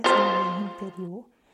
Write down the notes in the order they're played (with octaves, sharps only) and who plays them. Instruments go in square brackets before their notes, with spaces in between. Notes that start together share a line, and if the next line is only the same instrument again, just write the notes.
[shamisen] F4 C5